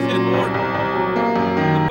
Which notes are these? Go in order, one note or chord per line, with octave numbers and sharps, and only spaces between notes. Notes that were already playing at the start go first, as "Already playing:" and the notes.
Already playing: A#2 F#3 C#4
F#3
C2
C2
C2
F#3
A#3
F#2
D#3